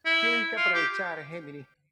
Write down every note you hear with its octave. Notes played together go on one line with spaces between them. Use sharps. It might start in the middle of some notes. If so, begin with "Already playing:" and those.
E4
F4
G4